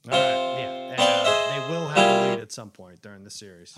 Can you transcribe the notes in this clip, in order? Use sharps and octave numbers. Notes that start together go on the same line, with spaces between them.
C3 F4 C5
B3 C4 B4 D5 F5 G5
G#4 C5 D#5 E5
G3 A#3 E4 F4 G4 G#4